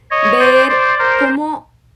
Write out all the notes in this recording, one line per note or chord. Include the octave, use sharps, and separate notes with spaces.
C#5 D#5
C5 D5
C5 D5
A#4 C5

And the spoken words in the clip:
ver cómo